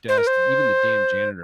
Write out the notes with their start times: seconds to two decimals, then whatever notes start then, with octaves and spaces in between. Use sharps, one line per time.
0.08 C5
0.18 A#4
0.27 C5